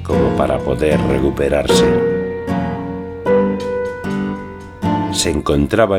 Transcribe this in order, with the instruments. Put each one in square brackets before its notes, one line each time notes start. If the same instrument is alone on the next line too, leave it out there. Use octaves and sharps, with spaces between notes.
[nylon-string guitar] G#2 F3 A#3 [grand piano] B4
[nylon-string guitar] G#2 F3 A#3
[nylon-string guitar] E2 B2 F#3 A#3 C#4 [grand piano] A#4
[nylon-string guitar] E2 B2 F#3 A#3 C#4
[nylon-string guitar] D3 G3 B3 [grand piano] B4
[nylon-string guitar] D3 G3 B3
G#2 F3 A3 D4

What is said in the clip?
como para poder recuperarse. Se encontraba